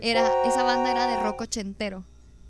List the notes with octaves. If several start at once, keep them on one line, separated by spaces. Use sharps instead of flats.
F#4 C5 G5 A#5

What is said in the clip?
Era, esa banda era de rock ochentero.